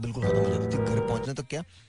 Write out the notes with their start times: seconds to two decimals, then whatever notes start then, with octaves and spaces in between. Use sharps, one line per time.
0.22 A1 E2 A2 F#3 G4 B4
0.73 G#1 A#4